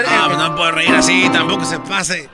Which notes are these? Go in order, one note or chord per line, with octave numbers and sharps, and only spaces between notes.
D4 F4
F#3 B3 C4 D#4 E4 G4
A#2 E3 C4 D4 E4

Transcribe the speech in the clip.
Ah, que- no puedo reír así, tampoco se pase.